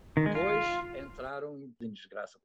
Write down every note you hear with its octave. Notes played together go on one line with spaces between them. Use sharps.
D#3
G#3
F4